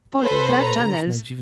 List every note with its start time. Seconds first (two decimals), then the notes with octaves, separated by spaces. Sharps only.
0.21 A4 B4 C5
0.63 A#5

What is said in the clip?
Pole Tu track channels.